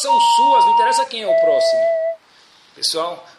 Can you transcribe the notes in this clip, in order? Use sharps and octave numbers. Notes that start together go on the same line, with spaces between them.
A#5
E5